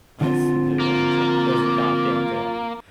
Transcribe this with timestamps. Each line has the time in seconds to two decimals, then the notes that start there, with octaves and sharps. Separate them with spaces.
0.21 D3 F3 C4 F4
0.80 A#3